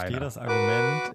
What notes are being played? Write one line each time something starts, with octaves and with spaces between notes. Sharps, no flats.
F#4 A#4 B4 D6